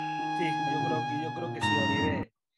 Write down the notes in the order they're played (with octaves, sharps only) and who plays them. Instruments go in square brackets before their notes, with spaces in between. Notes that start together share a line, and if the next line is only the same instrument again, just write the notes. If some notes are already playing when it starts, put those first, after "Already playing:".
Already playing: [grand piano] D#3 [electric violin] G#5
[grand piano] D#3
D#3
D#3
C#3
A#2
B2
A#2
[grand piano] G#2 [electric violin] A#5
[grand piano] F#2
F2